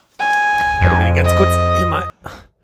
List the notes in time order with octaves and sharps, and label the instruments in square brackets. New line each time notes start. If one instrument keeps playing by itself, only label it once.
[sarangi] G#5
[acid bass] F2
[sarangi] D#5